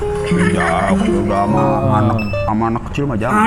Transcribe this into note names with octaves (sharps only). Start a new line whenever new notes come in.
G#4
F3
E5
G3
F4
A#5
D#6
G#2
E7
D5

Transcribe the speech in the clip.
Ya, kalau udah sama anak sama anak kecil mah jangan.